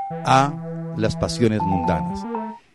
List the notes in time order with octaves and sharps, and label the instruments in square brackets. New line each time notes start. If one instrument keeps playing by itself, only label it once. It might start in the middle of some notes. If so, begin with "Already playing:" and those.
Already playing: [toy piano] G5
[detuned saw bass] E3
[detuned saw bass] E3 [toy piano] A5
[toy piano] G5
[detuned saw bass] F3 [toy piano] A5
[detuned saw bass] G3
A#3
[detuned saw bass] A3 [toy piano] A#5